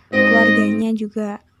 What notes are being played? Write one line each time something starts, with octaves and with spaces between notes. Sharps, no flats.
G#2 C4 D#5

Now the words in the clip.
keluarganya juga